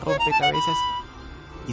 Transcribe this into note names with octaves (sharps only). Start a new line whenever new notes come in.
C#5
A#5
A5
F#5
B5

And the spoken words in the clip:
rompecabezas y